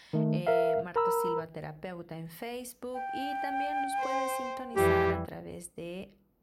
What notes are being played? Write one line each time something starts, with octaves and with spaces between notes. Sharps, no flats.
D#3 A3
A#4 E5 F5
A#4 A#5 B5 E6
G5
C5
F2 E3 G3 G4